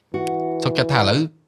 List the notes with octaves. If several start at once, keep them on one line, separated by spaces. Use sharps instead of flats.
E3 F#4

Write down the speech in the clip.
សុខចិត្តថាឥឡូវ